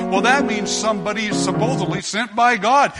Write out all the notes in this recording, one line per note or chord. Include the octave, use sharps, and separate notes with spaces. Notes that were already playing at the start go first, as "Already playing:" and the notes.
Already playing: F#3 A#3
G#3 B3
G#3 B3
C#3 F3
D#3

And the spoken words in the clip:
Well, that means somebody supposedly sent by God.